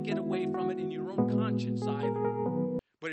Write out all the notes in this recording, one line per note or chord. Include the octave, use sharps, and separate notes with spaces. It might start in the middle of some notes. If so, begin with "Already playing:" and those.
Already playing: D#3 G#3 B3 F#4
E4
F#4
F#4
A#2 G#3 B3
G#4
A#4
G#4
A#4
D#3 F#3 B3 B4